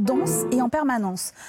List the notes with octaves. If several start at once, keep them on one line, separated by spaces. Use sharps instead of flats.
B3
F#3
F4
E3
A3